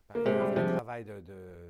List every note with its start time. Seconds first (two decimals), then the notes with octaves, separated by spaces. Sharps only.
0.15 A#3
0.25 C3 G#3
0.41 G3
0.56 C3 F3